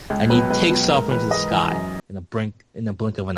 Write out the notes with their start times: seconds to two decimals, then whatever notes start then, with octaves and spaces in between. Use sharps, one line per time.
0.10 C#2
0.30 B2 F#3 B4
0.50 C#2 B4
0.70 B2 F#3
0.90 G#2 A#4
1.10 E3 B4
1.30 G#2 D#5
1.51 E3
1.71 F#2